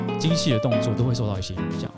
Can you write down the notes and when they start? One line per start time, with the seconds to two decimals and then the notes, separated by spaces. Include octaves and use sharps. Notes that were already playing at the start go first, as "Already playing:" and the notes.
Already playing: A#2 F#3 A3 C4
0.09 G#4
0.30 D5
0.51 D5
0.72 A#2 F#3 A3 C4 D#5
1.57 G2 E3 G#3 B3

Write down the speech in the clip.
精细的动作都会受到一些影响。